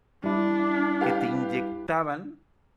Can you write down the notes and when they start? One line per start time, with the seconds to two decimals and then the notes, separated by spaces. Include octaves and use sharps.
0.24 G3 D4 E4
1.01 G4 B4 F5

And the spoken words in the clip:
que te inyectaban